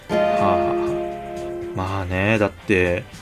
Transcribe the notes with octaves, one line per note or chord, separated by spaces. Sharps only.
F3 G#3 F4 D#5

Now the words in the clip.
あはあはあ。まあねだって